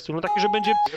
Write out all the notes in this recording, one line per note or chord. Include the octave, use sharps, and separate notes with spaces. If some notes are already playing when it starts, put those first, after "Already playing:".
G#4
G#5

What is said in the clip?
stylu. No Takie, że będzie,